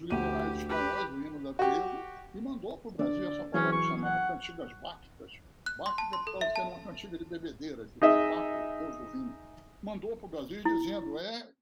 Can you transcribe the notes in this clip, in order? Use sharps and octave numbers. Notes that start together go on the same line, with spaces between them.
D2 G4 D#7
G4 B4
F#4 G4
D3 D5
E3 F#3 C#4 G#4
C#6
F#5
F#6
C6
A5
C6
A4
E5
A5
D#4 G#4 D#5 E5
E4